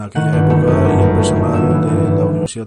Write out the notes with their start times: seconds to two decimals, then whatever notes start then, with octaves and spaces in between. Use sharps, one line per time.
0.15 D#3 F#5
0.33 G1
0.50 A3
0.67 F#2
0.84 G1
1.02 F#2
1.19 A3
1.36 D#3
1.53 G1 E5
1.71 E3
1.88 G1
2.05 G1